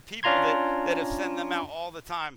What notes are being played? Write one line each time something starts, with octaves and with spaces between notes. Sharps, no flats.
C#4 D4 F4 A#5 C6 G#6